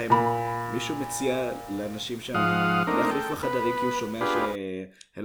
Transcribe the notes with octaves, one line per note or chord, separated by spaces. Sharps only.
A#2 B5
G#2 F3 F5 F#5 D#6
A3 A#3 C4 D4 D#4 A#4
A4 G5
B3 B4
B3 D4 F4 G4 G#4 B4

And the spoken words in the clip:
הם, מישהו מציע לאנשים שם להחליף בחדרים כי הוא שומע שהן